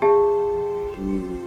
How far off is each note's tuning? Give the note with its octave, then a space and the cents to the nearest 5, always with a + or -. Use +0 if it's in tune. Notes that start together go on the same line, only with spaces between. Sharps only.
G#4 -25 E5 +20 A5 +0